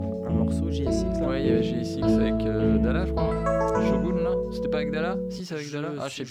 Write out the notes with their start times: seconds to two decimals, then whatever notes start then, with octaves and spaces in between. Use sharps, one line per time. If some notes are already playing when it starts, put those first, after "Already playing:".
Already playing: F#2 F#3 A3 C#4
0.28 E2 E3 A3
0.86 A1 A2 F#3 E4
1.44 F#2 E3 A3
2.01 A1 A2 A3 E4
2.59 C#2 C#3 E3 A3
3.17 A1 A2 E3 A3 E4
3.31 E5
3.46 C#5
3.61 A4
3.75 A1 A2 F#3 A3 B4